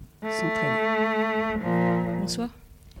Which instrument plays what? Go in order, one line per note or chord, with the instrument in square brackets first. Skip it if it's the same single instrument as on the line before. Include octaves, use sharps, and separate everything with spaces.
[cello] A3
A#2 F3